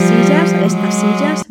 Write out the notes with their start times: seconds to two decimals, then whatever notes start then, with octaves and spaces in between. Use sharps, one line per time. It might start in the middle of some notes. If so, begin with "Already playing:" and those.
Already playing: F3 G3
0.69 F#3 G#3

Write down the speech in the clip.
sillas, estas sillas.